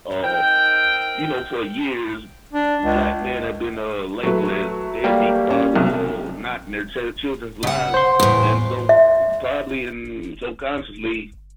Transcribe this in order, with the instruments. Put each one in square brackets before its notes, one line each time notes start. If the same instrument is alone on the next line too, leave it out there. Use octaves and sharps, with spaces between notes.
[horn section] C4 D#4 A#4 G5
[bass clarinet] D4
C#2
[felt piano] F#3 A3 B4
[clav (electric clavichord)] G3 A#3 G4
[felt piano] C#4
B1 C3
[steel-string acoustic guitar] C#3 F#5
[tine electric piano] C5 C6
[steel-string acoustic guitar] E2 A2
[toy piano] E5